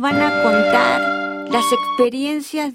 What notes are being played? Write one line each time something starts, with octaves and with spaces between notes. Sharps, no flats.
G3 D4 F5
C#6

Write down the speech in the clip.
van a contar las experiencias